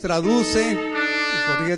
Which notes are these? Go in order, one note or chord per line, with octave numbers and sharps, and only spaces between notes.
D#4 A4
D4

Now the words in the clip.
traduce y corrige